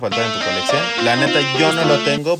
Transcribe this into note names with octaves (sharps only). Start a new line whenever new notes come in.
A3 F5
C4 D#5
A#3 D5
C4 F4
D#4
C4 F4
A#3 G4
A3 F4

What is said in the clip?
faltar en tu colección. La neta, yo no lo tengo,